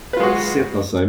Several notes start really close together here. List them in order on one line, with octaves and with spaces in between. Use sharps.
B4 F4 G#3 F#4